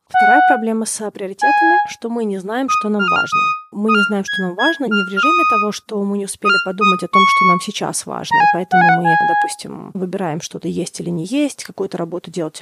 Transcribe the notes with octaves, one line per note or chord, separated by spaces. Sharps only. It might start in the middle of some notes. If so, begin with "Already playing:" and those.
F#5
G#5
D#6
F6
D#6
F6
D#6
D#6
F6
G#6
G#6
F6
F6
D#6
D#6
F6
D#6
C#6
A#5
G#5
F#5
G#5
F#5
G#5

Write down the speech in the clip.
Вторая проблема с приоритетами, что мы не знаем, что нам важно мы не знаем, что нам важно, не в режиме того, что мы не успели подумать о том, что нам сейчас важно, и поэтому мы, допустим, выбираем что-то есть или не есть, какую-то работу делать